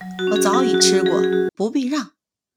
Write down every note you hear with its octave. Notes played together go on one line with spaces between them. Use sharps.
F#3
F#4
C#4
G#4
F#3 F#4
F#4
F#3
F#3 G#4
G#4
F#4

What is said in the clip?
我早已吃过，不必让。